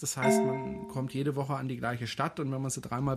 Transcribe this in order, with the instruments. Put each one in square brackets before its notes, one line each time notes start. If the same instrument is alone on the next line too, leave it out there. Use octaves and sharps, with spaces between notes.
[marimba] A3 G4 E5 F5 A#5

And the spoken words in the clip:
Das heißt, man kommt jede Woche an die gleiche Stadt und wenn man sie dreimal